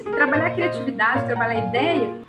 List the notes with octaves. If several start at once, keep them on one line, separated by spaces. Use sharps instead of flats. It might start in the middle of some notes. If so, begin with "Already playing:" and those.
G#4
A#4
C5
C#5
A#2 C5 D#5
C5 D#5
A#3
A#2 C#5 F5
F#5 A#5
A#2 F5 G#5
G#4 C5
F#4
A#3 F4 G#4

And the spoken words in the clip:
E trabalhar a criatividade, trabalhar a ideia,